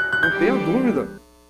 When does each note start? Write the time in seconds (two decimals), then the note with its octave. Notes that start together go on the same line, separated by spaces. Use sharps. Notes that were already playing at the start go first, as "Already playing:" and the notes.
Already playing: F#6
0.13 F#6
0.23 G6
0.33 E3 G3 D4 G4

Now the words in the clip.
não tenha dúvida.